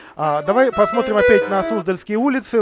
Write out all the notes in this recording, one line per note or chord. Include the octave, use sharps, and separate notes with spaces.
D4
F#4
E5
C4
B4
G#2
E4